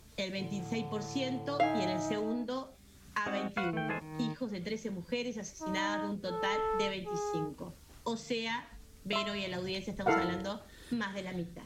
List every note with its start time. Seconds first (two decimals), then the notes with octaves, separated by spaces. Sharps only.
0.34 A2 D3
1.60 D#4 E5 F5 G#5
3.26 G#3 C4 D#4 F#4
3.57 F#4 B4 F5
3.73 A3 G5
3.89 E3 G#3 A4 C5 G#5
4.01 D#3
5.62 D#4
6.28 A4
7.06 G#4
9.13 E5 C6
10.06 E4 A4 A#4 F5 F#5